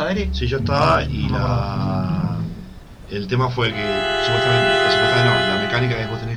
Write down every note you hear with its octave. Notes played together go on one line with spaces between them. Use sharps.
C#2
F2 G#2 A#3
D2 A#2 C#3
G#2 D3 F#3 B3
G2 D3 E3
A2 E3 G#3
F4 G4 G#4 E5 F#6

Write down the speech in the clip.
Adri? Sí, yo estaba y No me la... el tema fue que supuestamente, o supuestamente no, la mecánica es vos tenés